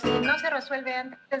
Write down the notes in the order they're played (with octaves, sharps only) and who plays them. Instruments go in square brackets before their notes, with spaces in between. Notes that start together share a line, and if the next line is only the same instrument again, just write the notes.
[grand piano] D#1 D3 A3 B3 F7
F#6 G6 D7 D#7 F7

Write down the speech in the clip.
si no se resuelve antes